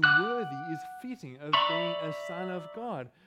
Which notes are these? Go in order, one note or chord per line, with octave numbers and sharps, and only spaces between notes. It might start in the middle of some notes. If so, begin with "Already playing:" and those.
F#5 D6 F#6
D5 E5 A#5 B5 C#6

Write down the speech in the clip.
worthy, is fitting of being a son of God,